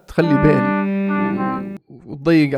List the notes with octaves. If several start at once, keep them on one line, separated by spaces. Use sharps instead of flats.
G3 D4
D4
C4